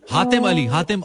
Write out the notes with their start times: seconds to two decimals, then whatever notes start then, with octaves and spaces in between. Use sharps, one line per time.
0.12 B3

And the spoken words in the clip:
हातिम अली हातिम